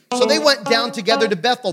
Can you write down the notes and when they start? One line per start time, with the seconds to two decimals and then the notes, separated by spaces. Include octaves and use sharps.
0.12 B3
0.21 A3
0.66 C#4
1.11 C#4